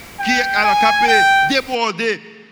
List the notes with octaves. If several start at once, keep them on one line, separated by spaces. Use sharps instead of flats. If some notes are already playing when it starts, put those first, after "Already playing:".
G5
G#5
G5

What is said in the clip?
qui a débordé